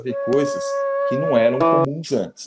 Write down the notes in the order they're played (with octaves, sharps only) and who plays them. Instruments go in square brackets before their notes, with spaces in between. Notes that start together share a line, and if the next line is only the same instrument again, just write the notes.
[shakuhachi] C#5
[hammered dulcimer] E3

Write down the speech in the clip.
ver coisas que não eram comuns antes.